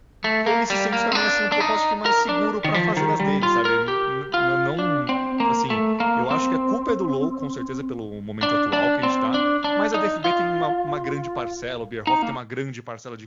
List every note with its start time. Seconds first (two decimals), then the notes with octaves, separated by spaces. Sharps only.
0.24 A3
0.46 A#3
0.70 G3
0.93 A#3
1.12 C4
1.15 D4
1.52 D4
1.60 D#4
2.06 A#4
2.29 D4
2.65 D#3
2.74 F3
2.97 D#3
3.20 G3
3.43 F4
3.65 A#4
3.88 G4
4.34 F4
4.79 D4
5.09 C4
5.40 A#3
5.70 A3
6.00 A#3
6.31 C4
8.43 D4
8.73 D4
9.03 C4
9.34 D4
9.64 D4
9.94 D#4
10.24 F4
12.07 D#4
12.22 A#3